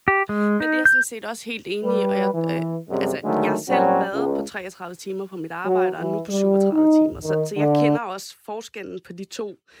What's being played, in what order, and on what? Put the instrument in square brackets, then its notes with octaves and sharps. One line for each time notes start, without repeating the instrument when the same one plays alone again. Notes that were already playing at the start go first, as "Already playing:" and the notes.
[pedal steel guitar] G4
G#3
D#4
G6
[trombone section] G3 B4
E3
F#2 C3 G3 G#3
D3 D#3 F#3 G#3 A3
A#2 F#3 G3 C4 C#4 F#4
C#2
[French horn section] F#3
E3
G3
D#4
D#3
D3